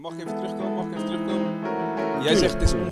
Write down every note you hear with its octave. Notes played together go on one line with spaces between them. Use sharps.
E3
G#3 B3 E4 A4
E3
G#3 B3 E4 A4
E3
G#3 C4 D#4
E3
G#3 C4 D#4
E3
A3 C#4 F#4 A#4
E3
A3 C#4 F#4 A#4
C#3
F3 A3 C#4
C#3
F3 A3 C#4